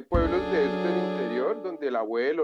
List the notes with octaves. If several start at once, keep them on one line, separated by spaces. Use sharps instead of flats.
F#3 C#4 D4 G#4 A4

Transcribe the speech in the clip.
pueblos de esos del interior donde el abuelo